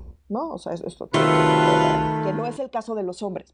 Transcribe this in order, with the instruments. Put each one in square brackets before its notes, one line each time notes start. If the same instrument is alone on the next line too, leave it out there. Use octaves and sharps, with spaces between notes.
[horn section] C3 F#3 B4 [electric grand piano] D#3 [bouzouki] A3 [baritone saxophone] F4